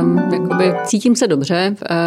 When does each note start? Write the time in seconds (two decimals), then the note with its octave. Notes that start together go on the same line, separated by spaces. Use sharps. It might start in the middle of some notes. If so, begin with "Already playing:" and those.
0.01 B3 C4 F#4
0.14 F#3 A#3 D4 D5 A5 F#6
0.31 E3 F3 F#4
0.50 G5 G#5 B5 D6 D#6 F#6
0.62 G#4 A#4 C5 D5
0.74 F#5 B5 F#6